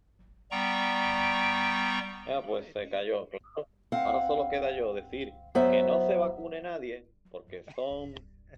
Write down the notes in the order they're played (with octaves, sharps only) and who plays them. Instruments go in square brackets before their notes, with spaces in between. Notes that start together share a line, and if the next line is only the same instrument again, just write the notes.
[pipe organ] G3 B3 G5 A#5 C#6
[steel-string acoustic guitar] C4 F5 F#5
F#3 B3 C5 E5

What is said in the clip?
Ah, pues se cayó. Ahora solo queda yo decir que no se vacune nadie porque son